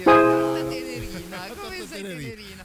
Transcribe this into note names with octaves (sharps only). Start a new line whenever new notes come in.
E4 G#4 C5 G#5 D#6